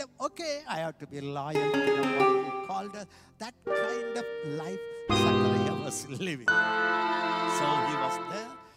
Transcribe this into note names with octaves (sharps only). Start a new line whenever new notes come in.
G#4
C#4
G#4
C4
G4
G4 A#4 D5
G#2 B2 F4 G4 C6 D#6
F3 A3 E4 A4 F#6